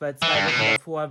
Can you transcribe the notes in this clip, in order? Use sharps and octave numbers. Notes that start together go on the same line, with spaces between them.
E3
G2
B2
A2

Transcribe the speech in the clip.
weil zwei Wochen davor